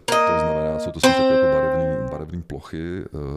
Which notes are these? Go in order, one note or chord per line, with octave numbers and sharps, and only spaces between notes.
A#3 D#5
C4 C5